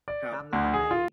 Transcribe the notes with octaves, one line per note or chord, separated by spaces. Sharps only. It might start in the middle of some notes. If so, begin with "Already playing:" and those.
D5
D2
G#4
F4